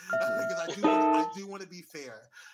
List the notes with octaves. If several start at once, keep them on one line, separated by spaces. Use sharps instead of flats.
E5 F6
D#4 A4 A#4 E5 A5